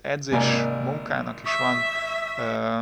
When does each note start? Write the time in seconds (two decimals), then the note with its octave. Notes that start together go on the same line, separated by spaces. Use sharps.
0.32 G#1 C3 A#3 A#4 D5 G#5
1.46 E5 C#6 D#6 E7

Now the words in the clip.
edzés munkának is van